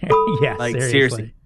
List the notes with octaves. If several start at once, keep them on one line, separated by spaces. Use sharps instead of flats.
A4 B5 D#6